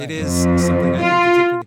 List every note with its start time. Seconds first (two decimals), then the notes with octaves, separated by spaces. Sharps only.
0.17 F2
1.02 F4